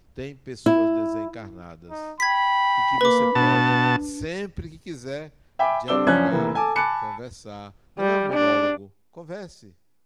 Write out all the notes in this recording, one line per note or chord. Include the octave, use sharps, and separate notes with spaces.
E4
D#4
G5 B5 G#6 B6
A#3 B4 D6
B2 D4 A5
E5 G5 G#5 B5 D6
G3 C4 D4 D6 E6 G7
F#2 F3 C#4 D4 F#6 G#6
F1 E3 A#3
A4 G#5 A5 D6
G#5 A5 B5 D6 F#6 C#7
G3
D4